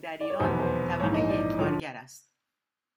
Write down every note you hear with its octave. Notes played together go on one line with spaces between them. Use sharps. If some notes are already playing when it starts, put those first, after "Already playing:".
D5
C#5
F1 E2 B2 F#3 C5
B4
C5
A#1 G#2 E3 C#5
D#5
D5
D3 F3 C#5